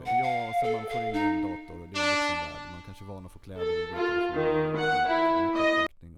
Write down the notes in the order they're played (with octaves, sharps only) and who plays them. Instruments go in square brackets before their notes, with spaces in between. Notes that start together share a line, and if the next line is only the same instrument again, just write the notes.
[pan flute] F#5
F5
A4
F5
D#4
[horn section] D4
[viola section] A4
F4
D#3
F#5
E4
D#5